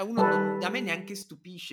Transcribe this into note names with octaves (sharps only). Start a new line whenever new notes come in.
G3 A4 B4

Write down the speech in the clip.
A uno non, a me neanche stupisce.